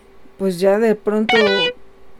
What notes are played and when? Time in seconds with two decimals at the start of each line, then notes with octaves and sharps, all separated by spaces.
1.30 F#5
1.35 A#4
1.41 D5
1.47 B4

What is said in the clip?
pues ya de pronto